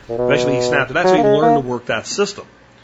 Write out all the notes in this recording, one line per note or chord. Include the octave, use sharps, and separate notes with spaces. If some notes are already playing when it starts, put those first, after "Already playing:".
A#2
B2
F#3
A#3
G#3
A#3